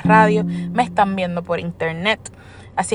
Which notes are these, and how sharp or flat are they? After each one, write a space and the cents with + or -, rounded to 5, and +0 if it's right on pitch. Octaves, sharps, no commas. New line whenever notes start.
F3 +0 C#4 +0